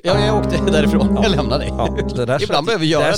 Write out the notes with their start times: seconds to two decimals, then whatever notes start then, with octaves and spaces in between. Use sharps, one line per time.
0.13 C2 G3 G#3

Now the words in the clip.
Ja, jag åkte därifrån. Ja. Jag lämnade dig. Ja, Ibland behöver vi göra det.